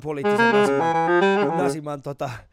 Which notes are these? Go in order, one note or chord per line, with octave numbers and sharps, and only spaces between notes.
G#3
A#3
G#3
C#3
E3
E3
F3
G3
G#3
C#3
E3
C#3